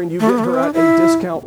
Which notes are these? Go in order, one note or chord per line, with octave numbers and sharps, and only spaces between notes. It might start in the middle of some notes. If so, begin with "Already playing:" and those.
A3
B3
A3
B3
C4
D4
E4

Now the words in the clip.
and you get her at a discount